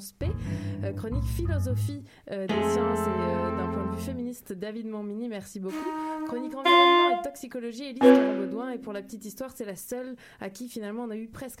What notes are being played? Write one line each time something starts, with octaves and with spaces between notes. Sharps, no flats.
E1 A1 D#2
G#1 G2 E3 C#4
B1 A2
F#2
G#2
F2 G#3 A3 C4 G#4 A4
D#4
F4 F5
C4 F4 B4 C#5